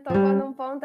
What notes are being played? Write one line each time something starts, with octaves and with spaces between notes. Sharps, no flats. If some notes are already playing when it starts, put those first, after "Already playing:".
F3
G3